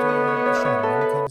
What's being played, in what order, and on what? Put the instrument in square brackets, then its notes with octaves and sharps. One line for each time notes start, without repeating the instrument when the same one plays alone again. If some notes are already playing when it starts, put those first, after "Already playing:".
Already playing: [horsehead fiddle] B3 [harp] A4 B4 C#5
[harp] D#5
C#5
D#5
C#5
E5
C#5
A4
B4